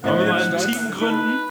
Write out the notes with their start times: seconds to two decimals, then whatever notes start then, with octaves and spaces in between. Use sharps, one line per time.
0.04 A2 D3 A3 C5 D#5 F#5
1.01 D#4 B4 A5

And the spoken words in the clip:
Wollen wir mal ein Team gründen?